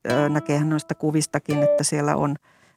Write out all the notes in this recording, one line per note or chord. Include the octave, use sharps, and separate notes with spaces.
E4
D4